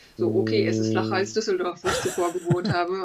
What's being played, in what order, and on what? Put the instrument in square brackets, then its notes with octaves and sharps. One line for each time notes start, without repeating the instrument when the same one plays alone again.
[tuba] A2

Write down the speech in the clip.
so okay, es ist flacher als Düsseldorf, wo ich zuvor gewohnt habe.